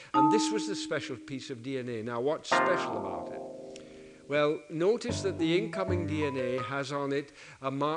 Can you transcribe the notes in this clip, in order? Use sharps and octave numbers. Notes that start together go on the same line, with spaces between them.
D#4 A5
D#2 C3 F3 F4 F5 A#5
G1
E3
E5
G2
B5
C5
D#6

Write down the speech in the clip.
And this was the special piece of DNA. Now, what's special about it? Well, notice that the incoming DNA has on it a,